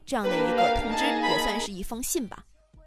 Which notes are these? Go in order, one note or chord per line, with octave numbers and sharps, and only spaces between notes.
A#3 D4 G4 B4
F5
A#3 D#4 G#4 A5
B5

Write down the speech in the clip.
这样的一个通知也算是一封信吧。